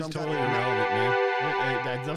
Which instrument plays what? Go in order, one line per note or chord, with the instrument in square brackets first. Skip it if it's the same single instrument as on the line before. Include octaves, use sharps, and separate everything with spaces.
[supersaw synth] G4 B4 F#5 A5 C7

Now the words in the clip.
Trump totally irrelevant, man? They'll